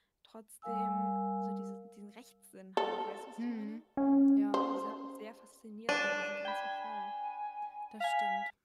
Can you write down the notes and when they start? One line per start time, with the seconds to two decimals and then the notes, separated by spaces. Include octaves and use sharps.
0.62 G3 A#4 F5 G#5 E6
2.77 A4
3.97 C#4
4.54 C5
5.89 D4 D#7 E7
6.45 G5 B5 G#6
6.81 G#5
8.00 F5 G#5 B6